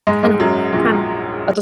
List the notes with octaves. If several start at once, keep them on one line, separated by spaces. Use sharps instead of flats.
G#2 G#3
G#2 G#3
F#2 F#3
A#1 A#2